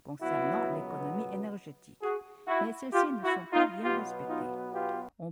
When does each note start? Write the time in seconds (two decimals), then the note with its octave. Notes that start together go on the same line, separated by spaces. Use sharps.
0.22 C#2 B2 F#3 B3 E4 F#4
2.03 F#4 G#4
2.47 E4 F#4
2.93 F4 G4
3.23 E4 F#4
3.53 D#4 F4
3.83 B2 F#3 B3 F4 G4
4.28 D#4 F4
4.73 F4 G4